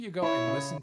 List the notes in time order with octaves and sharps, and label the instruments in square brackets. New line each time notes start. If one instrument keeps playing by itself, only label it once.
[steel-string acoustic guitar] E4 [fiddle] C#5
[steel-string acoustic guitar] C#3